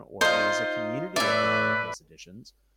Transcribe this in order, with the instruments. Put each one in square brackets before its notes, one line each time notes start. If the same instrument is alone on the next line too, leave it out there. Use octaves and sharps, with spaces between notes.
[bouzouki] D#4 F4 [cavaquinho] C5
[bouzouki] A2 E5 [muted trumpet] B4 [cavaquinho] D5